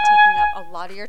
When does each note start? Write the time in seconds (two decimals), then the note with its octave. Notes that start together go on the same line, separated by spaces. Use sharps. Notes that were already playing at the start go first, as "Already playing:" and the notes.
Already playing: G#5
0.33 G#5